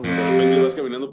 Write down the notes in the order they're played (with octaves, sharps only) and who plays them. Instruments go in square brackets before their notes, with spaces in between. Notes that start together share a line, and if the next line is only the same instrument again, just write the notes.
[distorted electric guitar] F2
[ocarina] G4